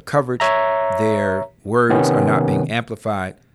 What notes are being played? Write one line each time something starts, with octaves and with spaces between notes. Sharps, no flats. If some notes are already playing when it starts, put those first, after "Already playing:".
C#5 E5 A#5
C3 D#3 B3 C#4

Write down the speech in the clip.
coverage? Their words are not being amplified